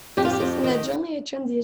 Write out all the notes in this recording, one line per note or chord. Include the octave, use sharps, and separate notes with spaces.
F2 G4
F4
G4
F2
D#3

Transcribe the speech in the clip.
tu sais, c'est notre journée trendy.